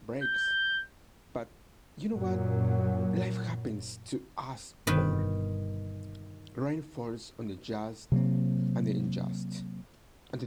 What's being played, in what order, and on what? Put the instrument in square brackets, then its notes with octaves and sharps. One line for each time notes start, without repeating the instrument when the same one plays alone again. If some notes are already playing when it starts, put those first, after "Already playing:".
[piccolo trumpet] G6
[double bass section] F#2 A#2 F#3
[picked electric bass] G1 G2 B2 [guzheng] D#3 B4
[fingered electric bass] C3 F#3 A#3 C4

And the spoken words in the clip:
breaks. But you know what? Life happens to us all. Rain falls on the just and the unjust. And the